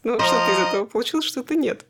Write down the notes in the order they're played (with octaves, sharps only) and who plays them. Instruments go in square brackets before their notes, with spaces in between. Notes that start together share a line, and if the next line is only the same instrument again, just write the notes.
[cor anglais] F3 [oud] C5 [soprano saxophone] D#5 [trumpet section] A#5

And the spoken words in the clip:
Ну, что-то из этого получилось, что-то нет.